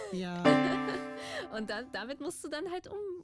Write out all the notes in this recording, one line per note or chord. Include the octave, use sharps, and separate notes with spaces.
D3 C4 D5